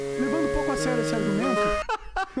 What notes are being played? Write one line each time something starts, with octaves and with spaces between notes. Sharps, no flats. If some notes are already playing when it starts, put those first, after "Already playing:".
Already playing: C#3
C#5
D#3
F#3 D#5
G#3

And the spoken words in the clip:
levando um pouco a sério esse argumento,